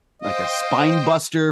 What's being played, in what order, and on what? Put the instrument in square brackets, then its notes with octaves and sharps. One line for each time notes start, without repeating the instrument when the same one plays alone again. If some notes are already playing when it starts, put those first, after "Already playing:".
[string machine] C5 G5 [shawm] D#5 [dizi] F5